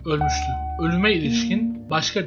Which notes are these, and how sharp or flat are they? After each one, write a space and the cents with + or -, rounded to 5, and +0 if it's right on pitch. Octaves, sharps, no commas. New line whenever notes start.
F#5 +30
A#3 -5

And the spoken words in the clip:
ölmüştü. Ölüme ilişkin başka